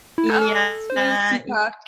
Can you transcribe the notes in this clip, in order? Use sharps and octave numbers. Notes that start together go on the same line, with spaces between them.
E4
A4
A4
C5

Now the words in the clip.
i, ja, tusen takk.